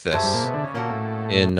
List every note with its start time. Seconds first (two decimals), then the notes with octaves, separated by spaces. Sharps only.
0.12 F#2 G#4 C5 E5 A5
0.23 G2
0.33 A#2
0.44 B2
0.54 D3
0.64 C#3
0.74 A#2 A#3 C#4 F#4 A4
0.90 A2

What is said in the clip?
this in